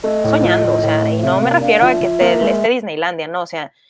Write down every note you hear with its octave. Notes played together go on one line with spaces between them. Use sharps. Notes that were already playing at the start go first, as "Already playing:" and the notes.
A3 D#5
A2
F3
A2
A2
A3
C3 E5
A#3 F5
D4 F5
F3 E5
F3
A#3
G#3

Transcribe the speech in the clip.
soñando, o sea, y no me refiero a que esté, esté Disneylandia, no, o sea,